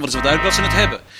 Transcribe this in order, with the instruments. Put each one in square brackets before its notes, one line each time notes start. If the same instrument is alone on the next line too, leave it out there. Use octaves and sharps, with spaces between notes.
[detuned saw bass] G#1 [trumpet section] C4 D#4 E5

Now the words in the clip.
Want het is wel duidelijk dat ze het hebben.